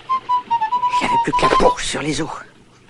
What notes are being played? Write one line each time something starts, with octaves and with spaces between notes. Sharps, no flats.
C6
B5
A#5
A5
B5
B5
B5
B5
A#5
B5
C6
C6
B5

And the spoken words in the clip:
Il n'y avait plus que la peau sur les os.